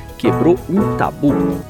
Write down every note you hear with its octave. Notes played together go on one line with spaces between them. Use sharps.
B2 B3 F#4 A4
B2 B3 F#4 A4
F#2 C#3 E3 C#4 A4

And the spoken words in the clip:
Quebrou um tabu.